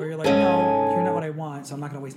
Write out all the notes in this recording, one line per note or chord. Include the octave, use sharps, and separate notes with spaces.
G#2 C#4 A4 G#5